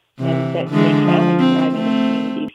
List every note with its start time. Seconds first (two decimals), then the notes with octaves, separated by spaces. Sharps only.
0.19 C3 E3
0.70 D3 E3 G#3
1.04 F3
1.40 C4
1.73 A3 C4